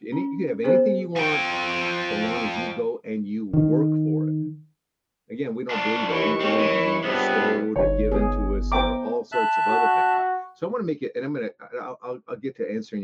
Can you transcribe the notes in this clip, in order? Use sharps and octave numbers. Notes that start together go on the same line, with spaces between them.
C#4
B3 G#4 C5
F3 G5
D#3
D4 F4
D#2 E3 C#6
C4 C#5
E3
C#2 G2 C3 B3
G1 D3 G3 D#4 C#5
B3 G#4
B3 C5 E5 G5 A#5 D6
E5 A5 F#6
F#4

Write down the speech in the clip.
Any, you can have anything you want, so long as you go and you work for it. Again, we don't believe it. We believe in being bestowed or given to us or all sorts of other things. So I want to make it, and I'm going to, I'll, I'll get to answering